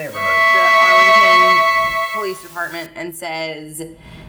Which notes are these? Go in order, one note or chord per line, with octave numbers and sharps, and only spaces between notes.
E5 C#6